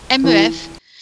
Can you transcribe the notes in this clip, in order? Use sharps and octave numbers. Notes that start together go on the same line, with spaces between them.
E3